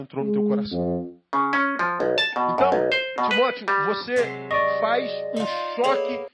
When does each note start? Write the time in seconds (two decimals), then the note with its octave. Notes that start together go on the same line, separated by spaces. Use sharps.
0.21 G#3
0.72 F2
1.33 C#3
1.53 C#4
1.79 F3
2.00 B1
2.18 A5
2.36 B2
2.58 F#2
2.72 B1
2.92 C5
3.18 B2
3.31 B4
3.68 G3
4.16 C3 F#3 G#3
4.51 D5 D#5 C#6
5.37 D#4 F4
5.84 A#3 B3 G#4 A4 C#5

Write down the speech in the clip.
entrou no teu coração. Então, Timóteo, você faz um choque